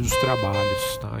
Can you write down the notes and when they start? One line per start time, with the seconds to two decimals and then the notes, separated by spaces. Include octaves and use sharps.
0.10 C5
0.53 C5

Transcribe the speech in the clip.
os trabalhos. Tá?